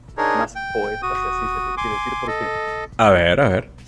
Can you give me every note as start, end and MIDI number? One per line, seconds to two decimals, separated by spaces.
0.17 0.44 62
0.17 0.44 63
0.17 0.44 68
0.17 0.44 70
0.17 0.44 73
0.56 1.02 79
1.02 1.75 66
1.02 1.75 87
1.77 2.27 80
1.77 2.27 84
1.77 2.27 86
2.27 2.84 69
2.27 2.84 75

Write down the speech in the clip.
más poeta, si así se le quiere decir, porque... A ver, a ver.